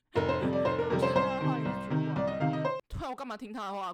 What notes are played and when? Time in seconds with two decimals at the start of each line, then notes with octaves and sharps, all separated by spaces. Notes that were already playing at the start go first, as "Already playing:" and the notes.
0.16 F1 A#4
0.29 C5
0.41 F2 C3 G3
0.53 D5
0.65 F1 C5
0.79 A#4
0.90 F2 C3 G3 A#4
1.03 C5
1.15 C2 C5
1.41 C3 D#3
1.65 C2
1.90 C3 D#3
2.16 C2 D5
2.27 D#5
2.40 C3 D#3 F5
2.53 D#5
2.65 C5